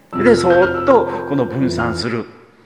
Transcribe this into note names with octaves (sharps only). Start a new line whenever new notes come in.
F2 C3 F3 E6
F6
E6
G6
F6
E6
F6
F2 E3
F6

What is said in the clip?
でそっとこの分散する。